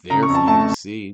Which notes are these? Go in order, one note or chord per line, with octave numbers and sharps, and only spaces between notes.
C#3 A#5
C#6
F2
A5
A3 A5